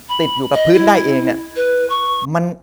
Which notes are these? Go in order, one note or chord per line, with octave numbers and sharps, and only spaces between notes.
B5
D#5
E4
B4
C#6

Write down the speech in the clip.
ติดอยู่กับพื้นได้เองเนี่ยมัน